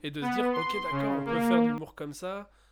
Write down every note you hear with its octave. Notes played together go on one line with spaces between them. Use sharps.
B3
C6
C#3
A#3